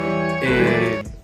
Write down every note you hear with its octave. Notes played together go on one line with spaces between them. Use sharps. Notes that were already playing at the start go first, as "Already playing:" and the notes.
Already playing: E3 G3 C#5
F#3 A3 B4
E3 G3
D5
F#3 A3
C#5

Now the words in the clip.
eh,